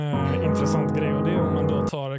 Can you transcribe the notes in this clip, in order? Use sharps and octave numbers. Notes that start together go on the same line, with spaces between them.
F#2
B3
G#3
D#3
F#2
B3
G#3
D#3
F#2
B3
G#3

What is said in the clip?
uh, intressant grej och det är om man då tar